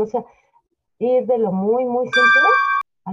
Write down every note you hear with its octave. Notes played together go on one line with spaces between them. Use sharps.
D6 G6
C#6